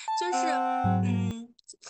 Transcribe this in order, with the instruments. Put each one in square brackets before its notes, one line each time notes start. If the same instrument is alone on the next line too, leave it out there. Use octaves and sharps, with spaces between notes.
[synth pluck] A5
[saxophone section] C4 F#5
[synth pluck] G#2 F#3